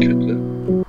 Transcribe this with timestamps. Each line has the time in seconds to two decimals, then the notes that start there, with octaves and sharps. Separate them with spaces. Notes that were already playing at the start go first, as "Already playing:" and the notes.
Already playing: B2 F#3 B3 E4
0.68 F#3